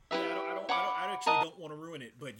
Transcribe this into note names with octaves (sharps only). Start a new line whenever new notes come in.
E4 G4 B4 E5
C#5 F#5 B5 D6
A#4 D#5 F#5 A5